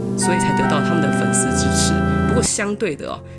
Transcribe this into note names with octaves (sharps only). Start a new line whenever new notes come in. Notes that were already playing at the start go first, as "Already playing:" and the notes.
Already playing: B2 G3
F#5 A#5
E5 G5
E2 C#3 E3 G3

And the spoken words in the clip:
所以才得到他们的粉丝支持。不过相对的哦，